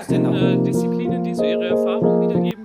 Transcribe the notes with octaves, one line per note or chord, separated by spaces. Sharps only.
C3 F3 A#3 D#4
C3 F3 A#3 D#4
F3 A#3 F4
F3 A#3 F4
A#3 G#4 C5 D#5
A#3 G#4 C5 D#5
F3 A#3 G#4 D#5
F3 A#3